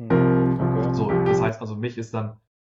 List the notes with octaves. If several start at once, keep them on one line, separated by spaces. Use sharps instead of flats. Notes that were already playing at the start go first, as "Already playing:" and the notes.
C2 C3 F3 A#4
C2 C3 F3
C2 C3 F3 G4
G4